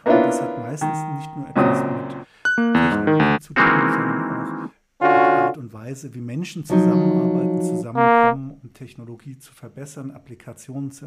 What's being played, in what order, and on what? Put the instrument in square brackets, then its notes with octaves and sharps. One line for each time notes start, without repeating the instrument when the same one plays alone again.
[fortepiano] A#3 B3 C#4 D4 E4 F4
D#3
C#2 F#2 A#2 C4 D#6
[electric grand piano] F#6
A#3
E2
G#2
D#3
D2
[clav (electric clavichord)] D#3 E3 G#3 A#3 C4 F#4
[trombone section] D3 C#4 F4 F#4
[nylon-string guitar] F3 F#3 D#4
[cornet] A#3